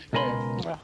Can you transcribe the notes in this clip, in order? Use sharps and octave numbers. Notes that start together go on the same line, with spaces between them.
C#2 B2 A#4 G#5 B5 C6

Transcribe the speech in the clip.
É. Ah.